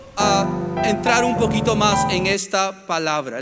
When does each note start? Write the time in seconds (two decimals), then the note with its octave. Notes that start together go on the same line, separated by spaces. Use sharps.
0.20 G1 G2 F3 B3 E5 G5
0.77 E5 G5
1.06 F5 A5
1.35 E1 E2 D3 A3
1.91 G5 B5